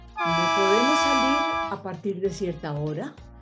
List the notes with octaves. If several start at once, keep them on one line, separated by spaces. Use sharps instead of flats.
E4 G#5 D6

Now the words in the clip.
no podemos salir a partir de cierta hora.